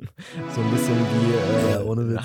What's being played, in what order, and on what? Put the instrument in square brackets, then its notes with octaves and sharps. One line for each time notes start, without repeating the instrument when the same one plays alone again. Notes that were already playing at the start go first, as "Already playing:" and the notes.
[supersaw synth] C#3 E3 B3 E4 B4
C#5